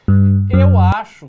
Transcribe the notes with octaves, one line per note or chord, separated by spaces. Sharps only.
G2
F#2